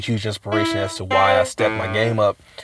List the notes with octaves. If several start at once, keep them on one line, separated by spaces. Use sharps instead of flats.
E4
C4
A2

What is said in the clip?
huge inspiration as to why I stepped my game up,